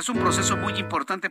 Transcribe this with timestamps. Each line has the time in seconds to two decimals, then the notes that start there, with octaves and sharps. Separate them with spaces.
0.14 E2 G#2 A3 D#4 F#4 G#4 A4 B4